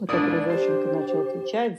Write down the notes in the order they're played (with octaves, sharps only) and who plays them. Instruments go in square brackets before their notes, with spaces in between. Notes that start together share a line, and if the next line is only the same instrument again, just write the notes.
[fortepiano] D4 D#6 [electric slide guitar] E4 A#4 D5
[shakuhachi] G4 [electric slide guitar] C5